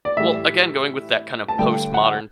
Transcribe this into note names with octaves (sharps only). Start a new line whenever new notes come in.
D5
A2 E3 G3 E5
A5
G2 D3 A3 D4 G5
F#5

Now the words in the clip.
Well, again, going with that kind of postmodern